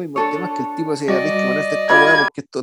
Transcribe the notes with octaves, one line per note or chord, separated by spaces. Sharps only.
D4 A4 C#5
G3 F#4 D5 D#5
F4 G4 B5 G#6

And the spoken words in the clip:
mismo. El tema es que el tipo decía, ya tienes que ponerte esta weá porque esto